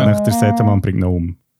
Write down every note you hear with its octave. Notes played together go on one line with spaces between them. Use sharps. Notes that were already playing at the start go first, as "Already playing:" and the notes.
Already playing: G#3
A#3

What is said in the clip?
halt echt der Setemann und bringt ihn um.